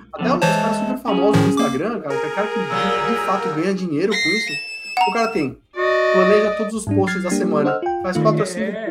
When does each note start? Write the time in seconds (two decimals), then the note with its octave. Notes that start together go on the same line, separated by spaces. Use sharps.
0.19 D3 F3 B3
0.42 E3 G#3 C5 C#5 E5 A5
1.08 C#4 G#4
1.34 A2 D#3 F3
1.57 A#3 D6
2.10 G#4 A#4
2.70 A#2 F#3 G3 E6
4.11 A#6 C7
4.50 E7
4.97 F#5 A#5
5.76 F#4 D5 D#5
6.87 G#2 G3 D4
7.07 F#3 F6 G#6 A6 C7
7.31 G3 A#3 D4 G4
7.64 A4 C5 D#5 F#5 E6 F6
7.82 F4 G5
8.15 D#3 A3 F4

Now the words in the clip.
Até os caras super famosos do Instagram, cara, que é cara que de, de fato ganha dinheiro com isso, o cara tem, planeja todos os posts da semana, faz quatro é... a cinco é.